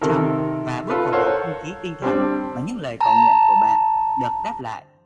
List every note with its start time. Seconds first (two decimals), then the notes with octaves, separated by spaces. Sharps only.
0.01 C3 D#3 A4 A#4
0.90 F4 A4 B4
1.12 A4 A#4 C5 C#5 F5 F#5
2.02 G3 C4 D4
3.01 A5 A#5